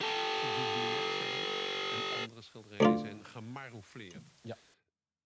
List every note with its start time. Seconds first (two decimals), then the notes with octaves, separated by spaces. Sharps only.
0.01 G4 A4
2.80 D2 D4 F4